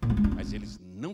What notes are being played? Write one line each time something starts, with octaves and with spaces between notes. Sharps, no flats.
A#2
G3
G#3
D4
C4